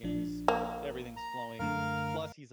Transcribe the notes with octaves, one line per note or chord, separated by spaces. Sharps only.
A#1 F3 D4
A#3
A#5
F#2 D3 A3 A#4 F5 F6